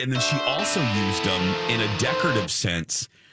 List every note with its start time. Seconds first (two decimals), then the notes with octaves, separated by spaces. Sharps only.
0.16 A3 D4 F#4 C5 E5
0.59 B3 C4
0.95 E4 A4
1.38 D#3 F3 A3
2.07 C5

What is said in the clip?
And then she also used them in a decorative sense.